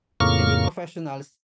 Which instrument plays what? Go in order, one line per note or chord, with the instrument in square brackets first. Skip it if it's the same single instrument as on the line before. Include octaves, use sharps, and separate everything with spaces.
[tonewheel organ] F2 A2 C#3 A#3 C#6 F6